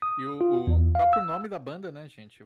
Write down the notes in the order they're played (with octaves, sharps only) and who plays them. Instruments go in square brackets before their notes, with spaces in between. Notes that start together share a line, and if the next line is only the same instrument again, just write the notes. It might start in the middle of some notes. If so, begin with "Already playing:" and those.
[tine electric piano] D#6
F4
E2
F5
E6